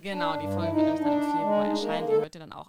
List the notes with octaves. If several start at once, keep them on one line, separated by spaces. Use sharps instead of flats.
D4
G2
E4
D#4
D4
G#3
D#4
A#3
A4